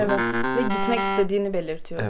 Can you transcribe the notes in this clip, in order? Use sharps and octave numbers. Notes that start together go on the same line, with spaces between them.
C3
A#2
A#2
C3
G3
G3